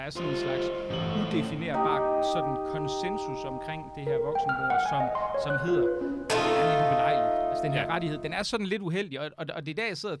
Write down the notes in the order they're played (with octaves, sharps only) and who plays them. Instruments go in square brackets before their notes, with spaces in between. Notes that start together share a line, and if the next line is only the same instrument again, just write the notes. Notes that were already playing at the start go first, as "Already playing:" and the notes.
[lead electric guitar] G3 F4 [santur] C5 D#5
[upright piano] A1 F#7 [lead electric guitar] A2
[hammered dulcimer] D#4 G4
[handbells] A#4
G5
F6
F#5
G#5
D#5
C6
C#5
F#6
F4
B4
C#4
[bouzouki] A3 D#4 F4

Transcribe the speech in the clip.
er sådan en slags udefinerbar sådan konsensus omkring det her voksenmord, som, som hedder, den er lidt ubelejlig. Altså den her ja. rettighed, den er sådan lidt uheldig, og, og, og det er der, jeg sidder og